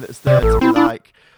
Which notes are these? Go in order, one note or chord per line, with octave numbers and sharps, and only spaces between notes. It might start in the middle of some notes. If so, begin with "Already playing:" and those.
C3 D5
A1 A4
C4 E4
D4 E4